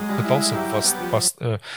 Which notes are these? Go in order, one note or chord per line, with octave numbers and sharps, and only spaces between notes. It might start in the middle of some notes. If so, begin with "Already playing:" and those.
Already playing: F#3 G#3
G3
E4
F#3 G4
B3
F3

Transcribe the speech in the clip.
пытался э,